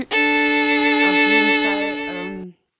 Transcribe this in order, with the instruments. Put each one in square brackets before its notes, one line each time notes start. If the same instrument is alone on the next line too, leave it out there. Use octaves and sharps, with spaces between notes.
[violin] D4 A4